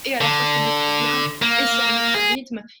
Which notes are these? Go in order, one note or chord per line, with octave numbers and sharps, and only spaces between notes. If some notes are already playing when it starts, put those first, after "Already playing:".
D3
A#3
G#4